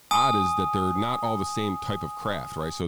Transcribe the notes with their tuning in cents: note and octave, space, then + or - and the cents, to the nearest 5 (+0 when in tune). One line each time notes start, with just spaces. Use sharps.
G#5 +0 D#6 +0